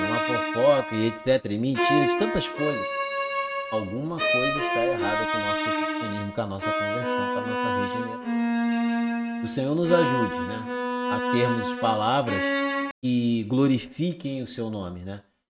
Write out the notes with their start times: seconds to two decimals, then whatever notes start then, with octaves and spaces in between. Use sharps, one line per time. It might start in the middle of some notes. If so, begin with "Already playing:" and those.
Already playing: D#4
1.75 F4
2.17 D#4
2.56 C#5
4.18 D#5
4.58 F4
4.99 D#4
6.60 D#4
7.01 B3
7.42 B3
8.23 A#3
9.84 B3
10.65 B3
12.26 C#4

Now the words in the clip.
uma fofoca e etc, e mentiras, tantas coisas alguma coisa está errada com o nosso cristianismo, com a nossa conversão, com a nossa regeneração. Que o Senhor nos ajude, né, a termos palavras que glorifiquem o seu nome, né?